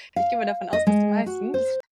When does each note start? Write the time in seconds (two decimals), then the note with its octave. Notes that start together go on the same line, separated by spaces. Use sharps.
0.16 F5
0.73 D#5
0.87 G#3
1.26 F#4
1.54 C5